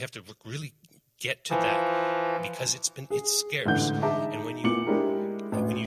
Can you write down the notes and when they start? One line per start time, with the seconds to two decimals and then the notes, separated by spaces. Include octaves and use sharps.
1.50 E3 F3
3.10 G#4
3.66 A1 G#2 D3 E3 F#5 G6
4.02 D#4 G#4 E5 A5 A#5 D6
4.64 A#2 B3 E4 D6 C#7 F#7
4.86 G#3 D4 E4 G4 A#4
5.52 A1 D2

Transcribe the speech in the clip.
have to really get to that because it's been it's scarce and when you when you